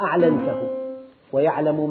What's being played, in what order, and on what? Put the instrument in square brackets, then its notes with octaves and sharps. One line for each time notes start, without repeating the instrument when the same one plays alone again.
[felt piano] B3
A#2
C4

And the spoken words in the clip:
أعلنته ويعلم